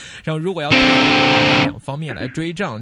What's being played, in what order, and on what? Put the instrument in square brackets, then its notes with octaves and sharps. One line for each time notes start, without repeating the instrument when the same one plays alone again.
[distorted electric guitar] D3 C4